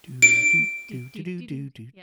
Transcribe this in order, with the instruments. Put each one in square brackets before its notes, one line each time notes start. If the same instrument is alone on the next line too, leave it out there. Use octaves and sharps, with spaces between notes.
[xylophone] D7